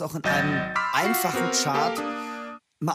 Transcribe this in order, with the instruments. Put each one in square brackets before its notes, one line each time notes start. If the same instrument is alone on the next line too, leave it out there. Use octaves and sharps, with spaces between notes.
[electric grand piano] G#1 F#3 D#5 G6 A6
B5 C6 D6 E6 F6 B6
F4 F#4 C7
B3 C4 F#4 A#4
A#3 G4 A4 A#4 F5
A#3 D4 D#6